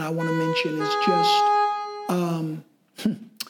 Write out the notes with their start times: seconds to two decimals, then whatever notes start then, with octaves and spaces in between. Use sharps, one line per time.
0.19 B4
0.80 G#4 G#5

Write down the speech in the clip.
I want to mention is just um,